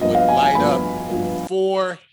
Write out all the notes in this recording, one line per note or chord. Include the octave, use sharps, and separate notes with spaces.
G2 F3 B3 D#5
F5
G#5
G#5
G2 F3 B3 B5
G2 F3 B3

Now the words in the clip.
would light up four